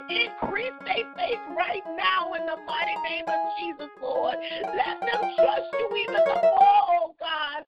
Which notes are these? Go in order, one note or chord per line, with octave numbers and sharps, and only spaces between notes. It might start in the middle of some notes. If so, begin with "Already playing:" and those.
Already playing: C#4
F4
G#4
C#4
C#4
C#4
C#4
C#4
G#4
F4
G#4
E4
G#4
E4
E4
G#4
A#5
G#4
G#5
G#4 A#5
E4
E4 G#5
G#4
G#4
G#4
G#4
E4
E4
E4
G5
A#4 G#5
F4
A#4 G5
G#5
F4 G5
F4 E5
F4
A#4 C#5
A#4
F4 C5
E5
A#4 C#5
F5
A#4 E5
A#4 G5